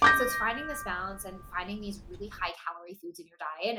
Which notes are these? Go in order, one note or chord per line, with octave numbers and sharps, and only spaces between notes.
D6 G6 A#6